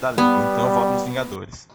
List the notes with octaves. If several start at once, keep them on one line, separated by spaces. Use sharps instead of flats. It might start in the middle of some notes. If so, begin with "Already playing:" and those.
G3 B3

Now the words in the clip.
da Liga. Então eu voto nos Vingadores.